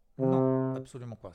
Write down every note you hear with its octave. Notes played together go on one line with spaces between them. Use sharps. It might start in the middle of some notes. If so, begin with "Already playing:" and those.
C3